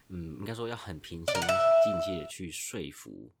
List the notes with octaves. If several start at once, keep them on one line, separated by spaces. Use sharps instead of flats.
D5
A#4
F#5
E5